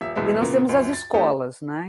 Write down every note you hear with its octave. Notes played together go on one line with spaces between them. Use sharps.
D#1 E5
E1 C2 B2 G#3 E5
A#2 C#3 A#3 B3
C#2 F#2
A6
A3 C#4 D#4 F4 G4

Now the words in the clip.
E nós temos as escolas, né?